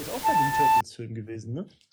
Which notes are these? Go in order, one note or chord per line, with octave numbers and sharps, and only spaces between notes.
A5